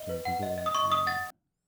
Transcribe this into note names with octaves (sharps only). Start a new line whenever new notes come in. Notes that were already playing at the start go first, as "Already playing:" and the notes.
Already playing: D#5
B4
F#5
D#5
D#5
D#6
D#5 C#6
D#5 D#6
F#5 A6